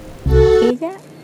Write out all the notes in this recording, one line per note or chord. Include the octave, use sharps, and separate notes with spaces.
C2 F#4 A4